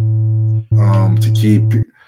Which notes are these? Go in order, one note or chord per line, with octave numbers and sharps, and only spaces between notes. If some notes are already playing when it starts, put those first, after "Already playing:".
Already playing: A2
A2